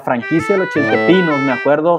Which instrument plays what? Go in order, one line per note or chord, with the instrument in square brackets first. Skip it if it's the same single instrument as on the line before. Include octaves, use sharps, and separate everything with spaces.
[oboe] G4
A4
B4
[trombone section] A2 [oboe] D5
[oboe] G5
E5
B4
A4
G4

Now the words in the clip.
franquicia de los Chiltepinos, me acuerdo